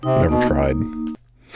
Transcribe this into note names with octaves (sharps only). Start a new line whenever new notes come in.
C3 D#4
B2 A#3